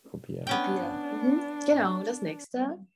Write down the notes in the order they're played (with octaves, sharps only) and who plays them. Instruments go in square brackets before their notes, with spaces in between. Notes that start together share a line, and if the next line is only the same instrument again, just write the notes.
[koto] B3 C#4 G5 [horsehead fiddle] D4